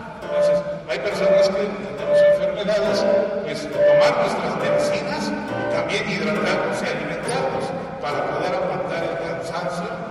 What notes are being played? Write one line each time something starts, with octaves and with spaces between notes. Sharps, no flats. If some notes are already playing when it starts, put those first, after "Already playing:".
D3 F3 A3
D3 F3 A3
D3 F3 A3
A#2 G3 C4 E4
A#2 G3 C4 E4
A#2 G3 C4 E4
A#2 G3 C4 E4
C3 D#3 F#3 B3
C3 D#3 F#3 B3
C3 D#3 F#3 B3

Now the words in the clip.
Entonces, hay personas que tenemos enfermedades, pues tomar nuestras medicinas y también hidratarnos y alimentarnos para poder aguantar el cansancio,